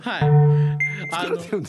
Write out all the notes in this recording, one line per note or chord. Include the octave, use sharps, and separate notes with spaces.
D3
C7